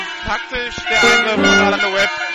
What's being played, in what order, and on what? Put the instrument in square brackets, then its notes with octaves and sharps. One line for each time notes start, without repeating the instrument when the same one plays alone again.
[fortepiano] A#3 D#6 [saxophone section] G4 A#4
[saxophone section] F2 [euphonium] G3 [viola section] C#4 D4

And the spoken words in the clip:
taktisch der Eingriff von Orlando Webb